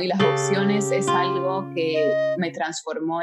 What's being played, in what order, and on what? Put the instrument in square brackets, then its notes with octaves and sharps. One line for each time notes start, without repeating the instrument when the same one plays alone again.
[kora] C#3 A4 [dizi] G4
[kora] F4
[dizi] D#5